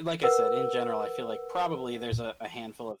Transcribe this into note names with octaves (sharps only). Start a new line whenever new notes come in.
A#4 B4 F#5 E6